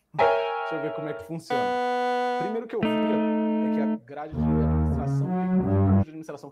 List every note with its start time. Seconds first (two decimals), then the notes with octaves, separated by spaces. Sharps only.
0.19 A#4 C#5 E5 G5 G#5 A#5
1.51 B3
2.83 A3 D#4
4.35 D#2
4.97 C#3
5.28 F#3
5.64 G2